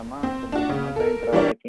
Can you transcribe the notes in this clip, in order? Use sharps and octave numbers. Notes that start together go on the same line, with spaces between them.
C4
D4 F#4
C#3
A4 A#4
E3 G3 D4 A#4 C#5 D5